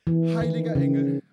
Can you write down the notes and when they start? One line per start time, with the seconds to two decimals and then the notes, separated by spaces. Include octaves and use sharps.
0.07 E3
0.42 D#3
0.75 C#3